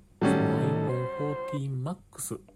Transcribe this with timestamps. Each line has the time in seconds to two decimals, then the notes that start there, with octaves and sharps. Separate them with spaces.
0.22 A2 D#3 F#3 G3 C#4 A4
0.89 C5